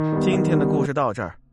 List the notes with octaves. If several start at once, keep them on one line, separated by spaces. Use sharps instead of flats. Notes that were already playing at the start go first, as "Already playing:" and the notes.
Already playing: D#3
G3 B3
D#3
G3 B3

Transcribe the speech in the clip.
今天的故事到这儿，